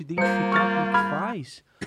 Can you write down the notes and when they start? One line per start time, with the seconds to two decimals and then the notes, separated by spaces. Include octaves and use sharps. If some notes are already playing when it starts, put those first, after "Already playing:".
0.18 G3 A#3 F4 C5 G6 C#7
0.52 C#6 F6 A6
0.94 B5 F6 G#6